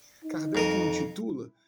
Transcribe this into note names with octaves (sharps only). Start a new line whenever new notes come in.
D#4
F2 A#4 D#6